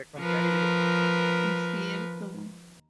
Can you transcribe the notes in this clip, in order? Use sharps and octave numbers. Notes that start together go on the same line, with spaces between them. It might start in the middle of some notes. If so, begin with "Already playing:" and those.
F3 A#4 B4